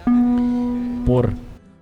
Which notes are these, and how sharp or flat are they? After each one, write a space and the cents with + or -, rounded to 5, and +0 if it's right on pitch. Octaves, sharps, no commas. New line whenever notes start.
B3 -20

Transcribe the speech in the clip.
por